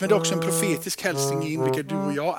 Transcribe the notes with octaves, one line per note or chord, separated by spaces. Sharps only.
E3
C#3
C3
G3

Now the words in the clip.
Men det är också en profetisk hälsning in vilka du och jag